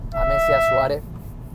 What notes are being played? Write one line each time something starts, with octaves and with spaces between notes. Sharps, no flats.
E5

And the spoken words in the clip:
a Messi, a Suárez,